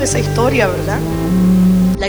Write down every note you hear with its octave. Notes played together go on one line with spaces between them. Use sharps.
D3
C#3
D#3
E3
F#3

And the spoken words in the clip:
esa historia, ¿verdad? La